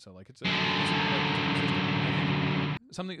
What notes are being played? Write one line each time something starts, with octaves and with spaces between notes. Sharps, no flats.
F#2 D3